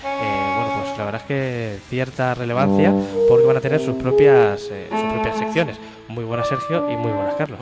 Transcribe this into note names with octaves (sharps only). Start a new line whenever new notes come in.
C#4
G2
A#4
C3
G#4
A3
D5
D4
C3 D#3 C4